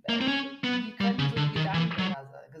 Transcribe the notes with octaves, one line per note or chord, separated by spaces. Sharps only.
A#3
C4
C#4
B3
G3
C#3
D3
D#3
E3
F#3